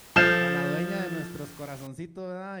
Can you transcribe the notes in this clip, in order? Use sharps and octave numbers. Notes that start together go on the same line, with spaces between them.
F3 A4 F6 G6 C7 E7